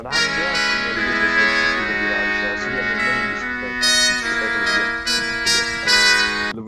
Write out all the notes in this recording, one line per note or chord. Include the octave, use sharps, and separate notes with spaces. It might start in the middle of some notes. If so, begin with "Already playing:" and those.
G#3 C#4 E4 A#4
B4
G#3 B3 E4
C#5
G#3 D#4 F#4
G#3 C#4 F#4
E5
B3 F#4
D#5
A#3 E4
D#5
A#3 E4 B4
A#4
G#3 D#4 F#4 B4